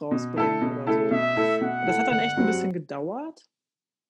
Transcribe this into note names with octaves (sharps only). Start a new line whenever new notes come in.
B2
A3 E4 A4
B2
A3 E4 A4
B2 E5
A3 E4 A4
B2 F#5
A3 E4 A4
G1 F#5
G2 F#3 C4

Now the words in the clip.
rausbringen oder so. Und das hat dann echt ein bisschen gedauert.